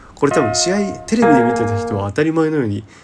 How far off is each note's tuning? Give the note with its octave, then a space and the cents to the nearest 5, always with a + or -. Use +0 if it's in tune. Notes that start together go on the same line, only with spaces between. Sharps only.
F4 +35 D#5 +40
A#3 +0 G#4 +45 G#5 +0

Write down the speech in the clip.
これ多分試合テレビで見てた人は当たり前のように